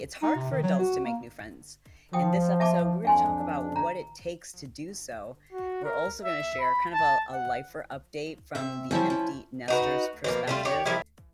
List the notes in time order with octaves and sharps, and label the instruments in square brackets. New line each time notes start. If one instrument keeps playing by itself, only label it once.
[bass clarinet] D#4
C3
D#3
F#3
F#4
A#3
[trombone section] F3 [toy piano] G5 D#6
[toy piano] E5 A5 D6
[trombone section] F2 D4 [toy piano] F5 G#5 C6
[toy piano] A#5
[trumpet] F#4
A#4
E5
B5
A5
F#5
[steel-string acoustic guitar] C3 E5
[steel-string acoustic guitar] F3 G3 [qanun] C#4 E4 E5
[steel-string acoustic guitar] F3
[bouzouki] D#4 F#4 B4
B2 F3 A#3
G3 A3 F4
G4 C#5 D5
F3 G3 A#3 E4